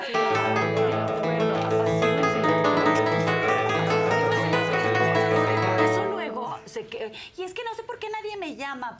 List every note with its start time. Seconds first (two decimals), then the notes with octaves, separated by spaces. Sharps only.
0.14 A3 G4
0.30 A2 A4
0.45 A2
0.56 G#4
0.61 E3
0.77 A3
0.92 A2
1.08 A2
1.23 E3
1.40 A3
1.55 A2
1.71 A2
1.86 E3
2.02 A3 G#4
2.18 A2
2.23 G#4
2.34 A2
2.44 E3 D#4
2.64 G#3 D4
2.77 A2 E4
2.86 D#4
2.95 A2
3.06 E4
3.12 E3
3.27 G#3 F#4
3.43 A2
3.48 G4
3.58 A2
3.69 G#4
3.74 E3
3.90 G#3 A4
4.06 A2 A#4
4.21 A2
4.31 A#4
4.37 E3
4.53 G#3 B4
4.68 A2
4.73 F#4
4.83 A2
4.95 F#4
5.00 E3
5.15 A3 E4
5.31 A2
5.36 D#4
5.47 A2
5.57 E4
5.62 F#3
5.78 A3 D#4